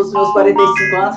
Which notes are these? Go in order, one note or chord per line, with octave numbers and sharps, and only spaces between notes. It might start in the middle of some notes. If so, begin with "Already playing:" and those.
G#5 C6
D4
A#5 D6
G#6 B6 C7 D#7